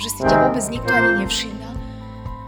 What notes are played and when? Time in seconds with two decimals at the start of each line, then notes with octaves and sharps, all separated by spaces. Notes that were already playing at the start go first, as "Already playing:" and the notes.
0.21 C3 D#3 G#3 C4
0.83 A#2 A#3 F4 C5